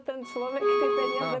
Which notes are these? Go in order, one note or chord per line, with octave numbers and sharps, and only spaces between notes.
C#6
G#4 C#6
C#6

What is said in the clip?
ten človek tie peniaze